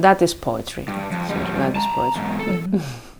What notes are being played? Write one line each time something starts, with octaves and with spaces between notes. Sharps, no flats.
G2
F2
F2 G3
A5 A#5
E2 G#2
A4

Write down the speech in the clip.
that is poetry. That's So poetry, that yeah. is poetry. Mm-hmm.